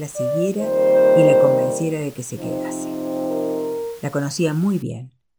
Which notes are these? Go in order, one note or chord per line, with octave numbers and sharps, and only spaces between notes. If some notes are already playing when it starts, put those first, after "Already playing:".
D5
F2 D#3 G3 A#3 C5
C3 F3 C4 D#4
A#4